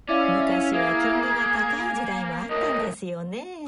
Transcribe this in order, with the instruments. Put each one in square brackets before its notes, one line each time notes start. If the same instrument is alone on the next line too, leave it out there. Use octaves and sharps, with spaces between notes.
[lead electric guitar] C#4 [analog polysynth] E4 E5 F5 [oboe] D5
[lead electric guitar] A#3 [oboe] G#4
[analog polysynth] G#5 G#6
[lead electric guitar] A2 C3 [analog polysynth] A#4 [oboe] D#5